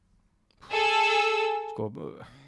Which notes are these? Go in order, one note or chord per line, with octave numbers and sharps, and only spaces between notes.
G#4 A4 E6